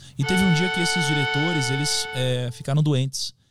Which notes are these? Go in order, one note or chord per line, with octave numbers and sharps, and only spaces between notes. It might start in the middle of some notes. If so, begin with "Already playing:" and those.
A4 F#5